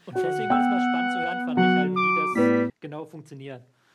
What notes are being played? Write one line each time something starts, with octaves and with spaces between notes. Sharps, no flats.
F#4 F#5
B3 G5 E6
F#3 F#5
D6
A2 G3 B3 B6